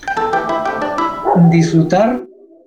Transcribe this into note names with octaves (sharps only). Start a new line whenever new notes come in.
G5
E2 A4 A5
E3 A3 G4 G5
D2 E4 E5
D3 A3 C4 G4 G5
G2 D4 D5
G3 E4 E5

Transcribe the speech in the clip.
Disfrutar